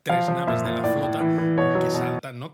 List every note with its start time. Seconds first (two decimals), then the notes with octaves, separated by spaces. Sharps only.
0.09 F3 F5
0.28 F3
0.47 A#2 E5
0.65 A#2
0.83 A2 D5
1.02 A2
1.21 E3
1.38 E3
1.58 B2 C#5
1.75 F#3
1.94 B2